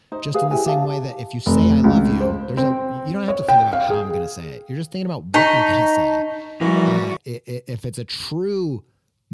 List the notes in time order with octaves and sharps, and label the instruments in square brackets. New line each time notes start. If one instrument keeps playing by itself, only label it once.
[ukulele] D#4 C5
G#4 B4 F5
E4 G4 G#5
G4 F5 A5
[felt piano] F1
C#2
C5
C4
C#5
G5
F5
G#4
[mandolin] D#4 [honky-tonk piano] A5 C#6 B6
[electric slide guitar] E2 F3 A#4 [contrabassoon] E3 [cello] G3 F#4